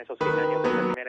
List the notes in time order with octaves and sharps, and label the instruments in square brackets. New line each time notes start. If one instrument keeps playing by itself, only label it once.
[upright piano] D#3 B4
F#3 B3